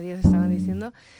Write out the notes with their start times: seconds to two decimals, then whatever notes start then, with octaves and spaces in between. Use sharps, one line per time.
0.24 F#2 F#3 G#3 D4